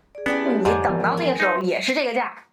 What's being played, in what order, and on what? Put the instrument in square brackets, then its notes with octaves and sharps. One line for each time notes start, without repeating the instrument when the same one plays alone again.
[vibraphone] G#4 D5
[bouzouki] E3 D4 G4 [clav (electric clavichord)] B3 [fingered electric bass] C#4
[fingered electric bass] F2 [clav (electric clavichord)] G#2 [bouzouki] D3 F#3 G3 [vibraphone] D6
[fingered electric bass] E3 F3 B3 [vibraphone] A#4
[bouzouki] G#4
[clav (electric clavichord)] D#4 [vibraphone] B4 E5 C6